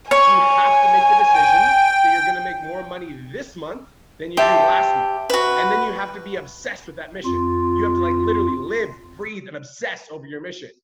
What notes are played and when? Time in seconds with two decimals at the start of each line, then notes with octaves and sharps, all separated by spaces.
0.11 C#5 G#5
1.33 G5
4.37 G4 C5 E5 A5
5.30 F#4 B4
7.25 F2 F4